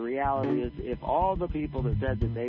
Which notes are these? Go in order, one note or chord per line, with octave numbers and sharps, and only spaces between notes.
A#2
A2
C#3
D3
D#3
E3
D#3
E3
D#3
E3
D#3
D3
C#3
G#2
G#2
A#2